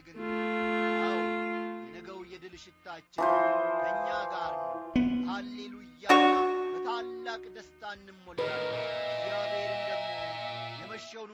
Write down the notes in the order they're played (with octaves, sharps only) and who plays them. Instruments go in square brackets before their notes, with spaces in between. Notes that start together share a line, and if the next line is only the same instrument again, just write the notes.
[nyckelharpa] A3 F4
[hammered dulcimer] E3 F3 C5
[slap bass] B3
[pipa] D4 F#4 C#5 C#6
[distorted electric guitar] A2 D#3 [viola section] A#4 [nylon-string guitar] B4 [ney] D#5
[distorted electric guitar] A#2 [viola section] E5